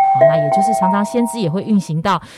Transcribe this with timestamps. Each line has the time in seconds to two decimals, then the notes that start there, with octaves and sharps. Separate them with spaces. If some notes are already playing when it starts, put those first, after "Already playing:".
Already playing: G5
0.21 E5
0.52 G5
0.82 A#5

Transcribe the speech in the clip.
好，那也就是常常先知也会运行到，